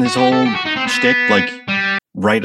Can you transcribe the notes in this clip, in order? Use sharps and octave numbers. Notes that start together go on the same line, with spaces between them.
F#4
G4
A4
G4
F#4
D#4
C4
B3
G3